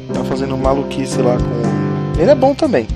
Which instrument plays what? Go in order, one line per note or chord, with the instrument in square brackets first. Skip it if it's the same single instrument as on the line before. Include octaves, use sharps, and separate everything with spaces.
[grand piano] C3 G3 C4 F4
C3 G3 C4 F4
G2 D3 F3 C4 G4
G2 D3 F3 C4 G4